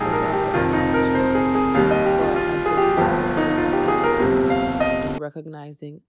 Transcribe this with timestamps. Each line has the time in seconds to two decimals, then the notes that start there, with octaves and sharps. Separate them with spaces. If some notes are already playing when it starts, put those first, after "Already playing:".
Already playing: A#1 G#2 F3 D#4 G4 G#4
0.13 A#4
0.34 G4
0.54 F1 F2 D#3 F4
0.73 D#4
0.94 A#4
1.15 C5
1.35 G#4
1.55 G#4
1.75 D#2 D#3 G3 F5
1.91 D#5
2.06 G4
2.21 F4
2.36 F4
2.66 G#4
2.77 G4
2.97 G1 G2 F3 G4
3.18 F4
3.37 D#4
3.58 F4
3.73 G4
3.88 G#4
4.04 A#4
4.19 G1 F2 C3 G3
4.50 F5
4.80 D#5